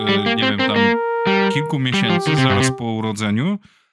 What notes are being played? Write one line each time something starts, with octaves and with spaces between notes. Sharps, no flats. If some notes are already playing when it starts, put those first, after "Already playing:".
Already playing: G4
G3
A#3
C4
C4 A#4
A#3
G3
G3 G4
F3
D#3
C3
G2
C3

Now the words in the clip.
nie wiem, tam kilku miesięcy, zaraz po urodzeniu,